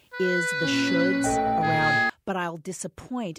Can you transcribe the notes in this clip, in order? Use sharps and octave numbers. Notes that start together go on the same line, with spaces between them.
B4
A#2 C#4
A1 A4 D#5 G5
A#2 G#4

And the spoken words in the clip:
is the shoulds around, but I'll disappoint.